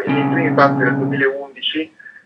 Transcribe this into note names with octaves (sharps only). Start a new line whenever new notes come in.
B1 C#3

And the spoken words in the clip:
i miei primi passi nel 2011